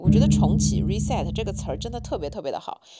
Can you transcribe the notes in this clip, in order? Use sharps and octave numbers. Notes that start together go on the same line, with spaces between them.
A#1 D#2 D3 G#3